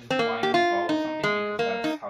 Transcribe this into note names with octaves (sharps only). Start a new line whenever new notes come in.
C4
A#3
G4
F4
D#4
G#3
A#3
D#4